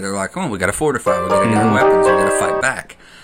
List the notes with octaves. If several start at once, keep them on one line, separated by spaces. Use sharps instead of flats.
C5 D5
A#4 C#5 D5
F#5 D6
D#4 G4 D5
C5 C#5 B5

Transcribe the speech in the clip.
They're like, oh, we got to fortify, we got to get our Mhm. weapons, we got to fight back.